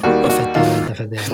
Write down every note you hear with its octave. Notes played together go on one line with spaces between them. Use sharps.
D#2 D#3 G3 A#3 F#4
F#4
D#2 D#3 F#3 A#3 F4